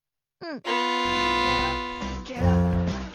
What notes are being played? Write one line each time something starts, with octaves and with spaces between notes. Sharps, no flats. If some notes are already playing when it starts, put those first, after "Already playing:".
B3 F4
F2